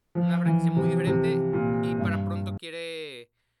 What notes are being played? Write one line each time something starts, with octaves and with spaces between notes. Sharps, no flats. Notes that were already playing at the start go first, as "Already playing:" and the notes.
F3
E3
C3
C3
A#2
G2